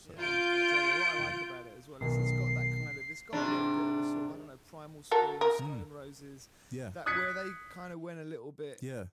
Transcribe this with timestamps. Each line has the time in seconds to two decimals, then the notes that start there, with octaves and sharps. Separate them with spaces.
0.19 F4 G6 D7
2.01 B1 D#3 C7
3.33 G#2 C3 D4
5.11 F#4 A4 A#4
5.41 A#4
7.06 D#6 F#6 G#6 B6 C#7